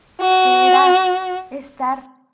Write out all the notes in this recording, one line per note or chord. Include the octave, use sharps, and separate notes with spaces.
F#4